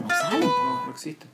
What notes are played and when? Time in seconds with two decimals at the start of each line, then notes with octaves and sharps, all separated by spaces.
0.09 F4
0.20 E5
0.31 A4
0.42 B4